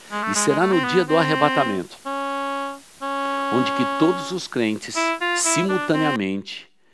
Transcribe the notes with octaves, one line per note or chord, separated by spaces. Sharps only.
G#3
A3
G#3
G#3
A3
C4
B3
C4
C#4
C#4
E4
F4
E4
D4
C4